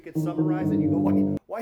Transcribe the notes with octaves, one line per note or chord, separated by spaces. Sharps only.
D#3
D#3
G1
G2
G1